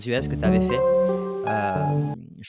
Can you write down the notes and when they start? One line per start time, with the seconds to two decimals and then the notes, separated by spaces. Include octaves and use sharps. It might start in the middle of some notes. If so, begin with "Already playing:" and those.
0.18 D2
0.45 F#3
0.70 C5
1.09 G4
1.47 G#5
1.75 D3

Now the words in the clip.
US que tu avais fait je